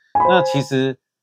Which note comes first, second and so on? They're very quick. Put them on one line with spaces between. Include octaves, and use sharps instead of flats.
G#5 B5 C5